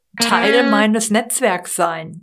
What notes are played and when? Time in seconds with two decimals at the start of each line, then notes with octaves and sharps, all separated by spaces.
0.20 A#3
0.32 A#3
0.43 C#4